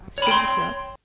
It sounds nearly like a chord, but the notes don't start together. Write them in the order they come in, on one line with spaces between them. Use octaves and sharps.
C#5 B5 G5 C6